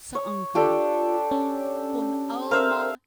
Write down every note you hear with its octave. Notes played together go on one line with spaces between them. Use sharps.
C#5
D4 F4 G4 A4
C#4
A#4 C5 E5 F5